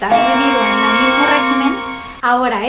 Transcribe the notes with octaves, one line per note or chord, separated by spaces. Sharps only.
A#3 C4 F5 C#6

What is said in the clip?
haber vivido en el mismo régimen. Ahora